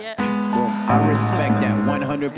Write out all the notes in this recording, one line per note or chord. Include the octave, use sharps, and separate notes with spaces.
G#3 B3
A5
A1
G#2
C5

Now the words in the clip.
yeah, Boom. I respect that 100%.